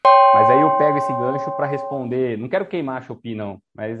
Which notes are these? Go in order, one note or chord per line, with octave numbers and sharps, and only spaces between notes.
C#5 G5 C6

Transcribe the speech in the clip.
Mas aí eu pego esse gancho para responder, não quero queimar a Shopee não, mas